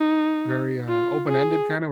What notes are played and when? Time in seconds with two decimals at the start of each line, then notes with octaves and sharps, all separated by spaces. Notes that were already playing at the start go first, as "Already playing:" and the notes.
Already playing: D#4
0.89 F4
1.29 G#4